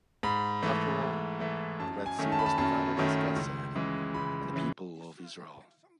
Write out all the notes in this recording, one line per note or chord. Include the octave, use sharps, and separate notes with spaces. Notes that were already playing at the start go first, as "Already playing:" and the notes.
G#2 B5
E3 A3
G#2
E3 A3
F#2 A5
G#5
D#3 A3 C#4
A5
B5
A5
F#2 A5
D#3 A3 C#4
C#2
C#3 E3 G#3
C#2 B5
C#3 E3